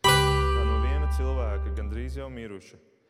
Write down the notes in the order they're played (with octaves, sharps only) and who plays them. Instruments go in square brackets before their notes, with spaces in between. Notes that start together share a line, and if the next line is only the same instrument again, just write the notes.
[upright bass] C#2 [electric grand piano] G4 D6 [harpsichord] B4 B5